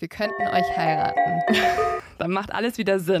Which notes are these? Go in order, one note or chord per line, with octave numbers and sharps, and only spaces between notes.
G4 E5
F5
G4 F5
F#5
B4 G5
D4 F5
F#4 E5
F5
A4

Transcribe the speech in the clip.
Wir könnten euch heiraten. Dann macht alles wieder Sinn.